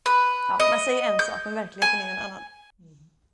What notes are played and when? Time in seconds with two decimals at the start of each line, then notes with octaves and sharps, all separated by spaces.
0.06 B4
0.60 D#5
1.19 G6
1.82 G#5